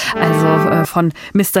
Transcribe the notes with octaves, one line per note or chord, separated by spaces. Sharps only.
A2 G3 A3 D4 G4